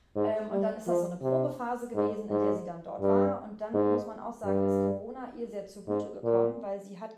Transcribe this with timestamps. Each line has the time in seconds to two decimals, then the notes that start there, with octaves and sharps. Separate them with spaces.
0.16 G#2
0.51 G3
0.87 F3
1.22 C3
1.95 G#2
2.30 G#2
3.01 G2
3.74 G#2
4.45 G2
5.88 G#2
6.24 A#2